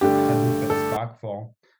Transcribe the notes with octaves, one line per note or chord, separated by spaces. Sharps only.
G2 D3 A3 G4
A4